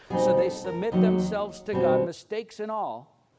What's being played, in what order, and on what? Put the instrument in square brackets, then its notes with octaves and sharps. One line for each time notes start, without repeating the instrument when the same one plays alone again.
[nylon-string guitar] B2 G3 C4 D#4 G#4
A4
A#4
D#2 D#3 F#3 D#5
B2 G3 C4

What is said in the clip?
So they submit themselves to God, mistakes and all